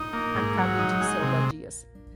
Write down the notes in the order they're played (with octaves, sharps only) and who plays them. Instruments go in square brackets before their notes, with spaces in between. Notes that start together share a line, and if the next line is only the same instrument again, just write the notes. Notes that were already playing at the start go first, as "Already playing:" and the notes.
Already playing: [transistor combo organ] D#4
A#3
G#2
F#3
D#4
G#3
C3